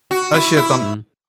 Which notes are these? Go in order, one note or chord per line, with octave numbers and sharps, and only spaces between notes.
F#4
E4
E4